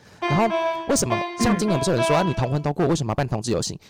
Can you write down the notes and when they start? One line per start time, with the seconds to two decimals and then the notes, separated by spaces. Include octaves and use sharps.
0.22 F4
0.51 E4
1.11 F4
1.39 F4
1.68 E4
1.98 E4